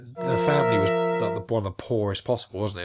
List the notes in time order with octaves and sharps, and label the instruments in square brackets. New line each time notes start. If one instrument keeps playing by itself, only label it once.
[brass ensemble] F3 A#4 E5